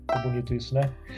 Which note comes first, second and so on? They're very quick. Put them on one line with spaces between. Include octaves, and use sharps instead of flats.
E5 G5 G4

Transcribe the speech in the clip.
Ficou bonito isso, né?